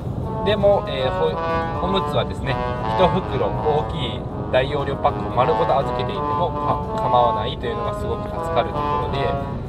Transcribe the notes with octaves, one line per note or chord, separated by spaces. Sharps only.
A3
G#3
F#3
E3
D3
B2
A2
G#2
A2
B2
G#2
G#2
G#2
A2
B2
D3
D3
A3
G#3
G#3
E3
D3
C#3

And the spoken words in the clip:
でも、えー、おむつはですね 1袋大きい大容量パックを丸ごと預けていても 構わないというのがすごく助かるところで